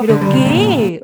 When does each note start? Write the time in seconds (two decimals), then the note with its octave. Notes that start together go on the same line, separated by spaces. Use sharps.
0.09 D3
0.21 G3
0.33 C3
0.45 A#2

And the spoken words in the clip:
¿Pero qué?